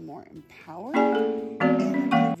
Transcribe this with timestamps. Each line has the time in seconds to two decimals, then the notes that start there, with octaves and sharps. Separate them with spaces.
0.94 A#3 C#4 E4 G#4 D5 G#5
1.13 A3 A4
1.60 E3 G#3 B3 C4 F#4 D5
1.79 G3
1.94 C#4
2.11 E3 G#3 A#3 F5 F#5 C#6